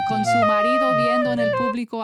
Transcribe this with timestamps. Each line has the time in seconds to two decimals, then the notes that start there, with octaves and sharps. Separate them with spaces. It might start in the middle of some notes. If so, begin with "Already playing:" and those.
Already playing: G5
0.26 F5
0.42 D#5
1.22 D5
1.37 D5
1.53 C5